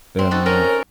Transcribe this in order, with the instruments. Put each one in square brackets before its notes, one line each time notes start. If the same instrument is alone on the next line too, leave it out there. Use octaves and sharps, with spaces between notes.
[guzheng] C4
D#4 F#4 A4
[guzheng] C#4 [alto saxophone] A#4